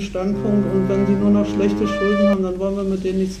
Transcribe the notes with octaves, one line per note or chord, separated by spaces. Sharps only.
C3
G#2
D5